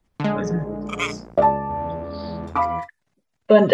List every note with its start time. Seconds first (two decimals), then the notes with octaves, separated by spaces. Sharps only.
0.20 A#1 D3 G#3
1.38 C#2 D5 A5
1.69 E2
2.55 F5 B5 D6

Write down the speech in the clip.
as mm-hmm. an audience. But